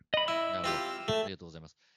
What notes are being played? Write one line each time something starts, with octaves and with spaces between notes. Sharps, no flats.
D#5 B5
E4 E6
C4 F4 G4
A3